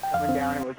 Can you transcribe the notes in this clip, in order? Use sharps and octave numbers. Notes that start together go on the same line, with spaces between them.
G5
F2 F5
C4